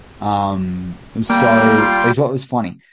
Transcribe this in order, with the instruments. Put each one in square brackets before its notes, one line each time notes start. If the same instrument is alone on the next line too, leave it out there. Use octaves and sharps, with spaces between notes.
[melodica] G3 G5 [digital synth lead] A#3
[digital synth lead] F4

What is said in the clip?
Um, so they thought it was funny.